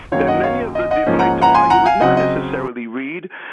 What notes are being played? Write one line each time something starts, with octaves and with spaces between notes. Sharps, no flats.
F#2 D#3 F#3 A#3 C#5 F5
D#5 F#5
C#5 F5
D#5
D#5 F#5
G#2 F3 A#3 C#4
F#5 A#5
F#5 A#5
G#5 C6
F#5 A#5
F5 G#5
C#3 F#3 C4 D#5 F#5
D#5